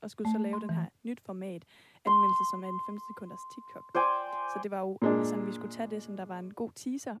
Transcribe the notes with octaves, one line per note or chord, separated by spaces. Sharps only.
A3
C6
E3
C6
C5 D5 G5 G#5
A#2 G#3 D4